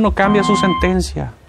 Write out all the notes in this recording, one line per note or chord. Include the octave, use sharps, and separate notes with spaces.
E2 C6